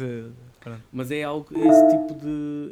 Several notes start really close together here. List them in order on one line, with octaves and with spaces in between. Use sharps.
E4 A4 D#4 F5 E5